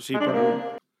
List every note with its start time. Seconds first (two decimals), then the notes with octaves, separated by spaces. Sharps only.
0.14 G#3
0.20 D4
0.27 C3
0.33 A#3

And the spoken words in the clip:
Sí, por el uno.